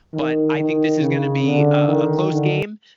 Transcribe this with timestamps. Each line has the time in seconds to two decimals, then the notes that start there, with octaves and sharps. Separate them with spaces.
0.13 D#3
0.56 D#3
1.00 C#3
1.45 D3
1.88 D#3
2.32 D3